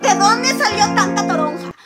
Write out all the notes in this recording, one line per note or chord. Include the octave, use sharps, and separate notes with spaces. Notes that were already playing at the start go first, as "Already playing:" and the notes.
Already playing: F3 A#3 C#4 G4
F4
F3 A#3 C#4 F4